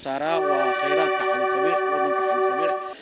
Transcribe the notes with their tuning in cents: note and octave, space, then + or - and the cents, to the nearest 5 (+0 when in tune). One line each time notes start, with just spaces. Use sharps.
F#4 +40 D5 +0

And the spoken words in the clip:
saaraa waa khayraadka cali sabiix wadanka cali sabiix